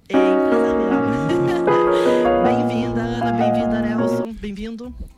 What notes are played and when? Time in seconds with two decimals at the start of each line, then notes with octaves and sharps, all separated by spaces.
0.14 C#4 D#4 F#4
0.52 A#3
0.91 C#4
1.29 F3
1.67 F3 G#4 B4
1.87 A#4 C#5
2.06 B3 B4 D#5
2.25 C#5 F5
2.44 A#2 D#5 F#5
2.83 A#2
3.21 A#2 F5 G#5
3.40 D#5 F#5
3.59 A#2
3.98 B2 A#4 C#5